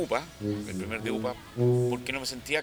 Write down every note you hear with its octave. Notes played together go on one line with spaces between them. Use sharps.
G#2
F#2
A2
B2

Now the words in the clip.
UPA, el primer de UPA, porque no me sentía